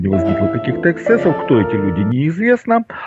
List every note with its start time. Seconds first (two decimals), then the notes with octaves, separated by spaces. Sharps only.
0.13 A2 G3 C#4 E4 E5
0.29 E5
0.59 F2 E3 A3 D4 F4
1.06 F2 C#3 F3 D5
1.29 A4
1.53 D3 A3 D4 F4 A#4